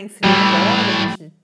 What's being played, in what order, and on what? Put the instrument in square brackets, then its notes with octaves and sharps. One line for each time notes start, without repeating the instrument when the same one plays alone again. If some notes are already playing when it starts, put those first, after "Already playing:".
[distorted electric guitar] A2 E3 [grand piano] G3